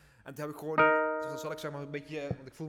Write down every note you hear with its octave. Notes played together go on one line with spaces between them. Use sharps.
D#4 A#4